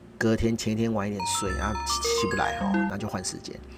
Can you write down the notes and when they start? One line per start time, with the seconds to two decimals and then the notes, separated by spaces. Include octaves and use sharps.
1.20 A#5
1.35 E6
1.50 A6
1.62 E6
1.75 A#5
1.90 D6
2.05 A#4
2.18 C6
2.31 G#6
2.45 F5
2.61 G3
2.74 E4